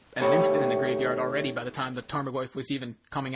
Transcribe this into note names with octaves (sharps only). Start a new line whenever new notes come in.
C3 D#3 A3 G4 C#5 B5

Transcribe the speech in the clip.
and an instant in the graveyard already by the time the Tarmogoyf was even coming